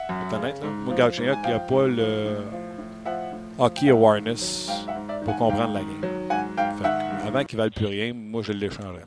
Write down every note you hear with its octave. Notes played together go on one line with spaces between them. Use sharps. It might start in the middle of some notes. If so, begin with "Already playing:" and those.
Already playing: E5 F#5
F#2
C#3
G#2
F3
G#2
G#5
F3 F5 G5
G#2
F3
A2
F3
A2
F3 E5 F#5
A2
F3
G5
G#2 E5 F#5
D#3
F#3
G#2 F5 G5
E5 F#5
G#2
D5 E5
D#3
F#5 G#5
G#2 F5 G5
D#3
F#3
G#2 F#5 G#5
G#2 F5 G5
D#3 E5 F#5
G2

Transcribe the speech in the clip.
honnête, là, moi, Galchenyuk, il n'y a pas le hockey awareness pour comprendre la game. Fait avant qu'il ne vale plus rien, moi, je l'échangerais.